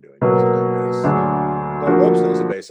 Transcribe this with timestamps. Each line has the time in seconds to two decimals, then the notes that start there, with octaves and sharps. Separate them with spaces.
0.21 B2 F#3 A#3
1.04 D2 D3 F#3 D4 G#4
1.87 D3 F3 A#3 D4 F#4